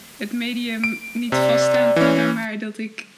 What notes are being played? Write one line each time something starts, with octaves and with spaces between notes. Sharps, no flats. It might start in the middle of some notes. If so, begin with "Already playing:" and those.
D7
C3 D5
E3 C#4